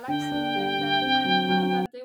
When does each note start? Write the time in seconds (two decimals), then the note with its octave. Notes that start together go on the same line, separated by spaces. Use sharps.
0.08 D3 G5
0.32 D4
0.55 G3
0.79 D3
1.02 C4
1.25 F#3
1.49 F#3